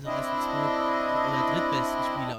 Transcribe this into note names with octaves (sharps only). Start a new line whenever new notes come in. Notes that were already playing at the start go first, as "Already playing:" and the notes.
C4 D4 E4 D#5